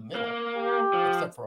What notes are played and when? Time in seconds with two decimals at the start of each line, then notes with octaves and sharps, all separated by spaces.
0.15 A#3
0.57 G4
0.93 F3